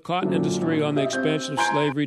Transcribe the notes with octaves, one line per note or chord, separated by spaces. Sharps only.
F#2 A#2 D3 F3 F#3
A#1
G4 D#5 E5
C4 G6
G#5 A#5 C6 G6 G#6 D7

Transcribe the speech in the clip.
cotton industry on the expansion of slavery